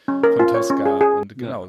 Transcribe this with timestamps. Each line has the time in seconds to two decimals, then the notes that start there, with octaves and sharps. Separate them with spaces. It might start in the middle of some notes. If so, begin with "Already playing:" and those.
0.08 C#4
0.23 A#4
0.40 F4
0.54 C#5
0.70 C#4
0.86 G#4
1.01 G#4